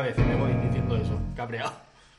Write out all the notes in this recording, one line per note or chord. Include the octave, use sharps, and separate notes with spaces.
F1 A#2 C#3